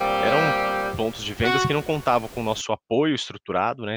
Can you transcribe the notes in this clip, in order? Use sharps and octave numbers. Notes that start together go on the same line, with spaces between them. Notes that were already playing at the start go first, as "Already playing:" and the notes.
Already playing: A#2 G3 C4 G4
F#4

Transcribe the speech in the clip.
Eram pontos de vendas que não contavam com o nosso apoio estruturado, né?